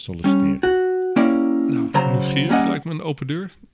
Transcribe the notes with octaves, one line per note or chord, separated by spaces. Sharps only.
G3 C#4
F#4
A#3 C#4 E4 G4 D5
C#3 F#3 C5 A#5
G3 A#3 C#4 D#5 F#5